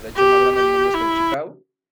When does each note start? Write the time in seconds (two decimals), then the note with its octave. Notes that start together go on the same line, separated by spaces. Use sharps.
0.16 G4
0.56 G4
0.94 E4